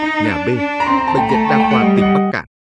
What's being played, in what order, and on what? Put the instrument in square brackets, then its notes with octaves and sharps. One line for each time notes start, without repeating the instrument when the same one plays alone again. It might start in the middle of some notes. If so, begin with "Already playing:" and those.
Already playing: [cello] D#4
D4
D4
[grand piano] A#5
[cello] C4 [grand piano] C6
[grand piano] A#5
A5
[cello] A3 [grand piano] G5
[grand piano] A#5
A5
G5
G5
F#5
[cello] G3 [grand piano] D#5
[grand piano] D#5
F#5